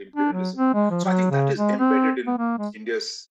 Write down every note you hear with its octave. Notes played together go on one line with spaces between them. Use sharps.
D4
F#3
C4
G#3
F3
F#3
C#3
G#3
C4
B3
A#3
G#3